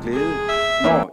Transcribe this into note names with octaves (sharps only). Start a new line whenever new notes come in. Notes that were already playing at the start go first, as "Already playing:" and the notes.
Already playing: C3 F3 G#3
G#4
E5
E3 A#3 C#4 E4